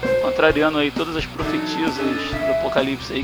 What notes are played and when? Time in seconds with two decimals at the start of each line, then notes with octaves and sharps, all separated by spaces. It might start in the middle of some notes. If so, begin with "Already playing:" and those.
0.03 C5
1.38 E3 F#3 D4 D#4 A4
1.96 C#4 D4 A4 D#5
2.32 E3 C#4 E5